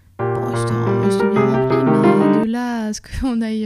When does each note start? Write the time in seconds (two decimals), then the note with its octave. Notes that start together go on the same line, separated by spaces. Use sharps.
0.19 A#2 G4
0.36 A#2
0.53 A#2
0.70 A#2
0.86 G3
1.03 G3
1.19 G3 A#4
1.36 C3 G#4
1.54 C3 G4
1.70 C3 G#4
1.86 D#3 G4
2.03 G3 F4
2.20 D3 D#4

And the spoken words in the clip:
Bon, c'était bien rempli, mais de là à ce qu'on aille.